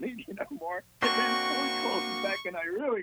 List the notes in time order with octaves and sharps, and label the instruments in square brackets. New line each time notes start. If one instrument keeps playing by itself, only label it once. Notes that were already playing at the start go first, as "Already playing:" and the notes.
[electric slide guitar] A#3 C4 D4 [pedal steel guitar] F#4 [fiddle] C#6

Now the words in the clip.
need you no more." And then Ford calls me back, and I really